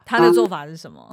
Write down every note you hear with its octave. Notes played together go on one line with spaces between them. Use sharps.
F4